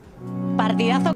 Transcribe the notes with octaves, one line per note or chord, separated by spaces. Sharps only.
B2 F#3 C#4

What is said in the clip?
Partidazo